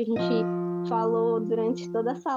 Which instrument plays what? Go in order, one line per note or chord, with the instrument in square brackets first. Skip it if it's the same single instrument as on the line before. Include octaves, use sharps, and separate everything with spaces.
[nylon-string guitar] F3 D#5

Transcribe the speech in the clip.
a gente falou durante toda essa